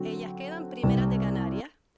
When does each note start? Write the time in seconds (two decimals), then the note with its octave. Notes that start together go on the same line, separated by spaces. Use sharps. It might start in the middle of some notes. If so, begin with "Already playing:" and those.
Already playing: D3 F#3 C4 F#4
0.83 C2 C3 G3